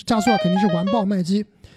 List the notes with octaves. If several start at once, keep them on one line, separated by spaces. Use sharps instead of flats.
F5
G5
D#5
G#5
D#5
C#5